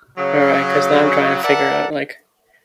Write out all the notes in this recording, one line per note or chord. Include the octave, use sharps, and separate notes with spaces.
C#3 F#3
A#4 D5 E5 F#5 A5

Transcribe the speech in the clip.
All right, because now I'm trying to figure out, like,